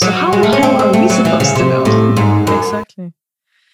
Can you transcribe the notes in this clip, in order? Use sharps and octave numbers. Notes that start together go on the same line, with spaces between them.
F#3
G#3
A3
C#4
C4
C4
A3
F#3
E3
C#3
C3
A2
G#2
F#2